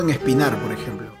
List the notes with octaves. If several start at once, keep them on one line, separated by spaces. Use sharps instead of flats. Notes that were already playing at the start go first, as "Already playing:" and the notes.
D#3 A3 D#4 G4
F#4